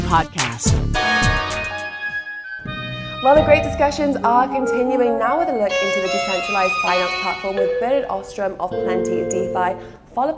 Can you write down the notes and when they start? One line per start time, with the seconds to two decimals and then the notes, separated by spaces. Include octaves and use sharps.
0.95 F#2 D#4 B4 D#5 F#5 G#5 D6
1.56 D#7
1.71 G#5 G#6
2.44 G6
2.65 B1 D#5
3.36 D#1 G#1 A#4 E5 G5
4.00 G3
4.21 G#4
4.33 C#4
4.49 C#4
4.61 A#4
4.86 C#4
5.03 C#5
5.22 F#5
5.69 C#5
6.05 F5 E6
6.44 D#6
6.87 F#4
7.57 B4
8.71 A2 A#3 F4 A4 C5